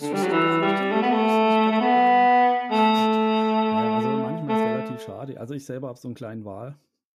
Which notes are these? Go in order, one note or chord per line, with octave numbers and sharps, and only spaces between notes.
D3
G3
F#3
E3
G3
A3
B3
A3
A3
B3
A3
A3